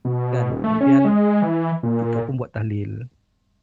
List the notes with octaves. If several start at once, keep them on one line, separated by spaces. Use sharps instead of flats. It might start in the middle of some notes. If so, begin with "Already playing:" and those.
B2
D#1
A3
C#4
G#3
E3
A#2